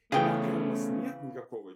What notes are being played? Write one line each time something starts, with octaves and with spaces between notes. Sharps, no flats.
C#3 E3 A3 B3 C#4 G#4 G5